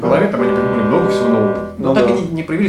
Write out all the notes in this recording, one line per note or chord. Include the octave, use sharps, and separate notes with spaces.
A#2 D#3 E3 G3
B2 G3 G#3 G4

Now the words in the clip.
голове там они придумали много всего нового. Но Ну так да. и не, не проявили